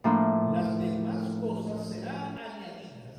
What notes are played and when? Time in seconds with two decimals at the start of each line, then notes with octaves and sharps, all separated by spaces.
0.04 A2 F3 A#3 D4 E4 C6